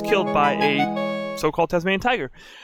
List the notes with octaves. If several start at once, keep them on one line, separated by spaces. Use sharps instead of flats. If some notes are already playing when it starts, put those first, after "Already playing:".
Already playing: E3 G#3
G#4
C#5
B5
G#5
F#5
C#5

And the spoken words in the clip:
killed by a so-called tasmanian tiger